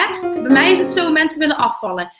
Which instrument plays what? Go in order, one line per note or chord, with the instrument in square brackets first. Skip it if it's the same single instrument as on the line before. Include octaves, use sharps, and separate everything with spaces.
[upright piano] F#4
F4
D#4
[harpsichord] C#3 F#3 A#3 D#4 [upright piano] C#4
[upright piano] C4